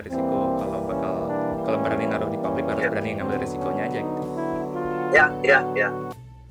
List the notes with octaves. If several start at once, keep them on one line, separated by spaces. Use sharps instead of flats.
E3 G3 A#3 C4
C#4
D4
C#4
C#4
D3 F#3 B3 C4
C#4
D#4
E4
F4
F#4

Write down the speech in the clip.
risiko. Kalau bakal kalau berani naruh di publik harus yeah. berani ngambil resikonya aja gitu ya. Ya ya